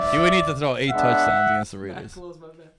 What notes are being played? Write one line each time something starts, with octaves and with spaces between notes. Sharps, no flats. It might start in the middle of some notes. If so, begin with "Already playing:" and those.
Already playing: D5 E5
G#3 B3 D4 E5 F#5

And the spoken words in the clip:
He would need to throw eight touchdowns against the Raiders.